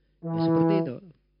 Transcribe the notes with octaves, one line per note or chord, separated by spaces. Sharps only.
E3